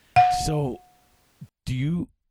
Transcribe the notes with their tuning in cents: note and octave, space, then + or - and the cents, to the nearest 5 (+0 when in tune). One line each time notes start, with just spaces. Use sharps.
F#5 -35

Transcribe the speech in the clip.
So, do you